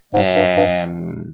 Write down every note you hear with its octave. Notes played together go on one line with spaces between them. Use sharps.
G#2
G2
G2